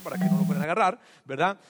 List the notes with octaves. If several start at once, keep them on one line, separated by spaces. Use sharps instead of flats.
F#3
E3 G3